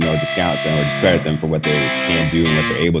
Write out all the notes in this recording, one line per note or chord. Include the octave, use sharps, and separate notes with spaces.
C#2 E5
C4 E4
A#2